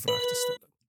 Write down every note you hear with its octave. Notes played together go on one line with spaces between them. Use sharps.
B4